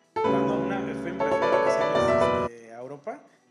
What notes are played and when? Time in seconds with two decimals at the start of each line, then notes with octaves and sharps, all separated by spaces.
0.16 A4
0.24 D2 C#3 G3 C#4 B4
1.20 A4 C#5
1.31 A4 C#5
1.42 B4 D5
1.52 A4 C#5
1.66 C#5 E5
1.81 B4 D5
1.95 F#1 E2 B2 F#3 D5
2.08 E5
2.21 B4 D5